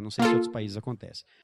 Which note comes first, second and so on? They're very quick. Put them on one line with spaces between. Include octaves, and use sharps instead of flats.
A#3 F4 A4